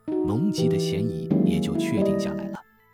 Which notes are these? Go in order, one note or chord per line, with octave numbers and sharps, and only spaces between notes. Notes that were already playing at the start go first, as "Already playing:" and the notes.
D#4 F#4
E3 G4
D#3 F#3 G#3 A#3 C#4 E4
E4
G3 D#5